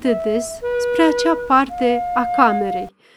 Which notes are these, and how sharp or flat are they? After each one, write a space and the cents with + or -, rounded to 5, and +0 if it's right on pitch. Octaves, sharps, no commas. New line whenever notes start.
E5 -10
B4 -30
F5 +30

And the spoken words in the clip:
de des spre acea parte a camerei,